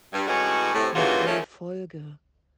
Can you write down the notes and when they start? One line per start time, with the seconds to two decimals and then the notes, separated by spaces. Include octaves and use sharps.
0.14 G2
0.27 A2 E3 G#3 C#4 F#4
0.74 A2 C3
0.95 G2 A#2 C#3 E3 F4 F#4
1.27 D#3 F3 A3 C#4